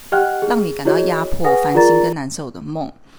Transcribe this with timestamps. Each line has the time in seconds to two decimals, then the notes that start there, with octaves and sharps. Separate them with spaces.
0.12 G4 D#5 F#5 G5 F6 F#6
0.42 G#4
0.85 E4 F#4 G#4 C#5 D#5
1.44 G#4 B4 F#5 G#5 D#6 A#6
1.74 F4 G#4 A#4 D5 A#5 A6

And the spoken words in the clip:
让你感到压迫、烦心跟难受的梦，